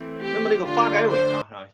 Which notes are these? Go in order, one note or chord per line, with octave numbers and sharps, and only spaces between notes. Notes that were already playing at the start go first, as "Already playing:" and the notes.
Already playing: E3 A3 C4
G4
D3 A3 D4 F4
C5